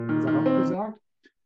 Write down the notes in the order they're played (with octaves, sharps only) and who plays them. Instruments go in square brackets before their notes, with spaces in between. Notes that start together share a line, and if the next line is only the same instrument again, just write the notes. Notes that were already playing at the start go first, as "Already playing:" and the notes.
Already playing: [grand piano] A#2
[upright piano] D#3
D#3
C4